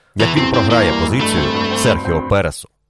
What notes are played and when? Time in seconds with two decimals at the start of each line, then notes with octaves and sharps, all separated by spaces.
0.20 E2 E3
0.37 E2 C4
0.54 E3 C4
0.70 E3 A#3
0.88 G3
1.04 F1
1.21 G2 A3
1.37 C4
1.54 G2
1.71 C4
1.88 C4
2.05 C4